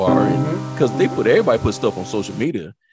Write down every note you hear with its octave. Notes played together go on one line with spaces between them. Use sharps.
C3 G3 C4 D#4 G4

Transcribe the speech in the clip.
are because they mhm. put everybody put stuff on social media,